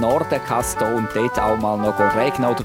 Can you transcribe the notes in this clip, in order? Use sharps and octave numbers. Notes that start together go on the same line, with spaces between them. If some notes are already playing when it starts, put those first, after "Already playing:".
Already playing: A4
F#3
F#3
D4 A4
A4
D4
B4
B3
A4
B3
G4
D4
A4
F#3
G4
F#3